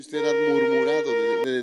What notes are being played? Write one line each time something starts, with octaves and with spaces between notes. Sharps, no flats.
A#4
A#4